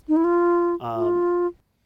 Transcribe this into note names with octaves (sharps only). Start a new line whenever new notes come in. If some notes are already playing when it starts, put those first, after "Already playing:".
D#4
E4
F4
F4